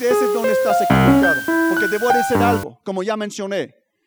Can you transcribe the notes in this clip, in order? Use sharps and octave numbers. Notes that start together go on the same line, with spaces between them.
G#4
C5
F5
C2
C#4
G6
E4
F#6
G5
G2